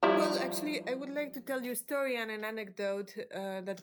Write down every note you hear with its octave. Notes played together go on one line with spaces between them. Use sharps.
F3 G3 E4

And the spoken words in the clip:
Well, actually, I would like to tell you a story and an anecdote uh, that